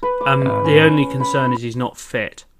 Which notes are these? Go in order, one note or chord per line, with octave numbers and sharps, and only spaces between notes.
B4
D6
C#4
B5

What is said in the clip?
Um, the only concern is he's not fit.